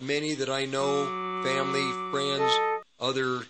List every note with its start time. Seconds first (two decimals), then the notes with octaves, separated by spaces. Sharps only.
0.79 F#3 D6
2.38 A4 D#5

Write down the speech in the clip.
many that I know, family, friends, other